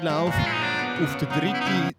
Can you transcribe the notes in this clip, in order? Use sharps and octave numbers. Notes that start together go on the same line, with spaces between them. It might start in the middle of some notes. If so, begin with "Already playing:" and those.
Already playing: F3
G#3
A#2 F#4
F4
A#2 E4
D#4
F#3 D4
B3
C#3
C#3
F#3 D#4
B3
E4
D#4
C#3 E4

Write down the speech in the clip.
Lauf auf den dritten